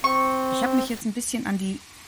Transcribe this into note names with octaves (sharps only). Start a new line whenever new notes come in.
C4 C#6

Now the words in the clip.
Ich habe mich jetzt ein bisschen an die